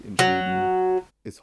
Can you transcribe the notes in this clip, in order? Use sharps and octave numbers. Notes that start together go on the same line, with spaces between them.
F#3